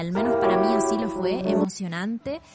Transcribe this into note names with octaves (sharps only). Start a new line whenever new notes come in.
A#3 E4 G4 A#4
E4 F#4 G4 C#5
F#3
F#3 G#3 A3 D4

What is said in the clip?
al menos para mí así lo fue, emocionante,